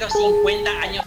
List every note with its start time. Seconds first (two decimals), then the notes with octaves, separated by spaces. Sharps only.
0.11 G#4 A5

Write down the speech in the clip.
los 50 años